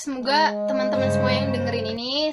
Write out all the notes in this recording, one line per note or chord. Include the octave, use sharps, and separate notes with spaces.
G#3
G2 C#3 C5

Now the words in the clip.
semoga teman-teman semua yang dengerin ini